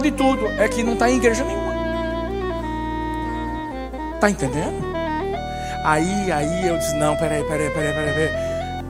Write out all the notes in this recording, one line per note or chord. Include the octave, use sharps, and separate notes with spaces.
C5
C5
D#5
C5
B4
G4
F#4
E4
G4
F#4
E4
D#4
C4
C4
D#4
E4
G4
B4
A4
G4
F#4
E4
D#4
G4
F#5
E5
F#5
E5
B4
C5
C5
D#5
D#5
E5
F#5